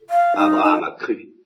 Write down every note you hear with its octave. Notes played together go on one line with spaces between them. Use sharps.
F5
D#4
D#4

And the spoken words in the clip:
Abraham a cru,